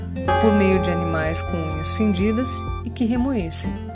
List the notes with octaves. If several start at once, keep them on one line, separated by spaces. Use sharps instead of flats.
F2 G#4 C#5 G5 D6 G6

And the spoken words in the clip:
por meio de animais com unhas fendidas e que remoessem,